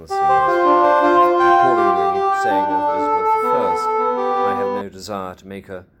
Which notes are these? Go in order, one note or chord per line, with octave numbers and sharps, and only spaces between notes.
G4
C5
F4
D4
C5
F4
F4
G5
F4
G4
G4
G4
G5
D4
D4
A4
A4
A4
B3
A4
A4
B3
G4
B3
B3